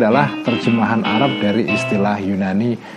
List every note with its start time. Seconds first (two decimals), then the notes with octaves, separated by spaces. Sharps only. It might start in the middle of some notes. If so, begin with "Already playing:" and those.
0.12 A2 G#3
0.28 D#4
0.46 C4 D#4 E4 G4
0.63 G#3 B3 C4
1.04 G#3 A#3 D4 D#4 A4 B4
1.68 B2 C4 E5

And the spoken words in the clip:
adalah terjemahan Arab dari istilah Yunani